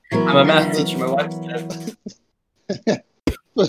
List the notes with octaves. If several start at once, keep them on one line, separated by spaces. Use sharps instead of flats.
E3 F#3 B3 A#4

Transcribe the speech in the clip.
I'm a math teacher. My wife said.